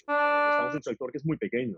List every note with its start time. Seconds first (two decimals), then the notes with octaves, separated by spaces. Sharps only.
0.09 D4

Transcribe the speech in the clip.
estamos en un sector que es muy pequeño.